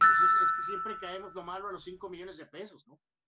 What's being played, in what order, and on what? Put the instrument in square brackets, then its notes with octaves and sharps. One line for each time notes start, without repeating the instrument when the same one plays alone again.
[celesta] E6 F#6 A6